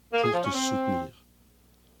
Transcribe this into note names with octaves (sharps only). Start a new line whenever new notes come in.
A#3
G#4
F3
C#4
C4